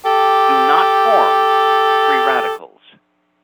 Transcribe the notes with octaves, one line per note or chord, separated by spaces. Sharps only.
G4 A4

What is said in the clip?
do not form free radicals